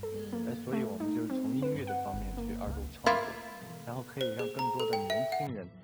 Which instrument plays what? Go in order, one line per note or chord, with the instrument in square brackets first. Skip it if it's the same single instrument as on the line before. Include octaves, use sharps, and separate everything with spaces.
[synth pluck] A4
A#3
A3
D#4
C4
B4
F#5
G1
A#3
C#2
[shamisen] A#3 E4 F4
[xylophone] C5
G#4
A#5
A4
G5
E5
F#5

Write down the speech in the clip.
嗯呃，所以我们就从音乐的方面去二度创作，然后可以让更多的年轻人